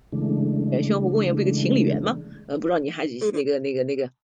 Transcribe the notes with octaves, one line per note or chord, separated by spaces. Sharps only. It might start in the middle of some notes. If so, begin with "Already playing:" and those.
C#3 E3 G#3 A3 D4